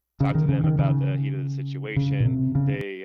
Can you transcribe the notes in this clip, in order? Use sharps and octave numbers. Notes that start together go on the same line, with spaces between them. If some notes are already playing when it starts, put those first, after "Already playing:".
C#3
D#3
C#3
D#3
C#3
C#3
A#2
C3
C#3